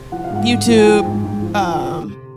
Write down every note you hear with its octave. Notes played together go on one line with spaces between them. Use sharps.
F3 F#5
F5
G#2 F#5
G#2
F3
G#5
F3 G5
G#2
G#2
F3
F3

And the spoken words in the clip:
YouTube, um,